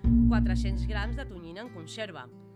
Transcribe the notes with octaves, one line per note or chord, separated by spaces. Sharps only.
A#1 B2